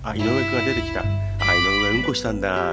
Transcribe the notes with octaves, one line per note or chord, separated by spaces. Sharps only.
E4
B5 D6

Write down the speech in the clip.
あ井上くんが出てきた。あ井上うんこしたんだ。